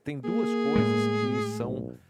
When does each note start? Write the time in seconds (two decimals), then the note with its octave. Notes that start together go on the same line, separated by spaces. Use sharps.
0.24 A#3 G#4
0.76 A2 G#3
1.61 B1